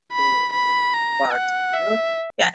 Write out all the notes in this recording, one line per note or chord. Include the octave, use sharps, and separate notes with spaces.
B5
B5
A#5
F#5
E5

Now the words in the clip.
e, vardır diyor. Yani